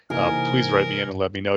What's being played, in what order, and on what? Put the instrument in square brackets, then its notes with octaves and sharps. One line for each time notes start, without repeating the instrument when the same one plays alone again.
[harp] C3 [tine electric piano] E3 A#3 D#4 [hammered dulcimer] G#4 [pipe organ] A#4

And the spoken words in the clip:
Uh, please write me in and let me know.